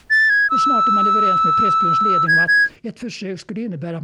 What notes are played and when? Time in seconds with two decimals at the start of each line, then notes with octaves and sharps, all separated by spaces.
0.10 A6
0.30 G#6
0.50 E6
2.28 G#6
2.48 G#6